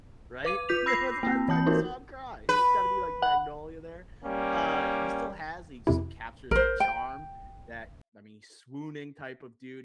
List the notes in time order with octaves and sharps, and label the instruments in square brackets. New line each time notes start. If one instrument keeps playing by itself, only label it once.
[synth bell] B4 D6 D#7
F4 G6 B6 F7
B5 E6 A#6 C7
A#3 C4
E3 A5 G6
D#4 F4 F#4 A#4
[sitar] B4
[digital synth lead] F#5
[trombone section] G3 A#3 C#4
[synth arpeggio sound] F2 C3 E4
[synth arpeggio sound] A1 [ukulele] A#4 C5
[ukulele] G5